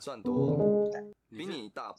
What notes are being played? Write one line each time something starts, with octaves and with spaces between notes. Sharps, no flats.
B3
C#3
D3
G#3